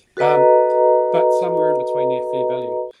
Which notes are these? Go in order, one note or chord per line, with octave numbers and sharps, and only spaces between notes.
F#4 A4 B4 D#5 A#5